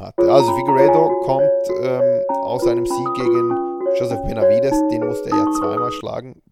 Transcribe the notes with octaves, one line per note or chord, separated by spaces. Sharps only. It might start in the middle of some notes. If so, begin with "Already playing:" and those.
F4 G#4 C#5
A#5
C#4 B5
A#5
F4 G#4 C#5
G#5
F#4
C#5
F#4
C#5
C#4 A#5
F4 B4
C#4 B5
D#6
B4 C#6
F4
D#6
C#4 C#6
F#4
C#5
C#4
F#4 C#5
D#4
G#4 B4
D#4 D#6
C#6
D#6
G#4 B4 C#6
D#6